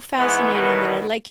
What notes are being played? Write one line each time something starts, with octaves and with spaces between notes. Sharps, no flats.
G#2 E3 B3
B2 D#3 E3 F#3 B3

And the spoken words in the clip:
fascinating that I'd like